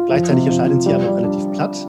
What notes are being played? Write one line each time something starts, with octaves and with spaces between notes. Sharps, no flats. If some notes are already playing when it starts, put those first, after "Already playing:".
Already playing: F4
F3
C3
F3
F3
G3
G3
D4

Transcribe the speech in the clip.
Gleichzeitig erscheinen sie einem auch relativ platt.